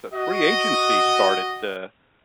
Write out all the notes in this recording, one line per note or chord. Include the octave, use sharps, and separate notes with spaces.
F#4 D#5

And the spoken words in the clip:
The free agency started uh,